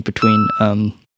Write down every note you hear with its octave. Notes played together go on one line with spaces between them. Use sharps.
E6